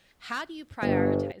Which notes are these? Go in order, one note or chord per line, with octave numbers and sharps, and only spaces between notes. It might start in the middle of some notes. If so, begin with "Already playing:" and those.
G1